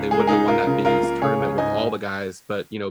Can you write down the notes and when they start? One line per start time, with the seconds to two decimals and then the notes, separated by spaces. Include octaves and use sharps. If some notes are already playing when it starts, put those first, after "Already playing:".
Already playing: C#2
0.11 G#3 G#4
0.20 A#4
0.27 C#2 D#4 G#4
0.48 C#2 F4 A#4
0.67 C#3
0.85 C#2 F4 A#4
1.03 A#3
1.22 C#3 G#4 C#5
1.40 C#2
1.58 G#2 D#5 G#5